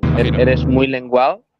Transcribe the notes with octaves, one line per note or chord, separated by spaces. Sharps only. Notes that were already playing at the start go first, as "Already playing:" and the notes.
D#2 C3 E3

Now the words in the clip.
eres muy lenguado.